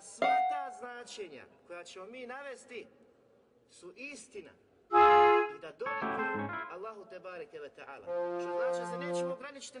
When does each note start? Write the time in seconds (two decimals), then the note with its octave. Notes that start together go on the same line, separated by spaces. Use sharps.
0.22 F5 F#5
4.91 F4 G#4 E6
5.86 A4 C#5
6.02 A3 C#4 E4 F#4 G4
6.17 C4 A4 C5
6.35 G#2 C#4
6.49 E4 F4
8.06 F3